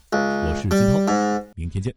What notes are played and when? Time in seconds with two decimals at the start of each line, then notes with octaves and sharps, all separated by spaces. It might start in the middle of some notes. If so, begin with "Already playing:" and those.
0.13 C#2
0.71 G3
1.08 G#2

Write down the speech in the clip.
我是金涛，明天见。